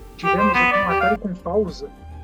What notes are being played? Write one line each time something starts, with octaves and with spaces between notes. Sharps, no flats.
G4
C5
B3
D5
G4
F5